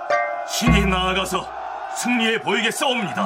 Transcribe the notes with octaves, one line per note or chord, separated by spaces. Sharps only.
D5 F5 D6 G6 A#6 C7
B1 E3 C#6 C7 D#7